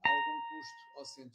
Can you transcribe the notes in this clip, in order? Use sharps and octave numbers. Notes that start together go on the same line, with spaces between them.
A#5